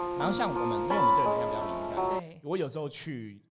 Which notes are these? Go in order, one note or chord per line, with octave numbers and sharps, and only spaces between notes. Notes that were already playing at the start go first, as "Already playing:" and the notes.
Already playing: F3
A#3
F3
C#4 A5 B5
G#3
A3
F#3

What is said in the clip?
然后像我们，因为我们对能量比较敏感，对我有时候去。